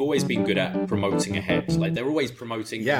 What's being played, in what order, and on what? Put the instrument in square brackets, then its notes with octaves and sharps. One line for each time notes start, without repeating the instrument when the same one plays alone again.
[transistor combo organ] C#3 [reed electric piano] F#3
[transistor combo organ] G3 D4
C#3
G3 D4
G2
E3 B3 D4 A4
G2
E3 B3 D4 A4
[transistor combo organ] D2 [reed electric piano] E3